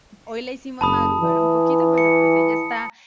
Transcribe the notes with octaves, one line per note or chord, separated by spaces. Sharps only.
F#1 A5 B5 D#6
E3
C#7